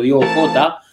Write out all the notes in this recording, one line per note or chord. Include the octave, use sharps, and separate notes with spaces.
E3 A3 C4 F4 A#4 A5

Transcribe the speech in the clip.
Diego J.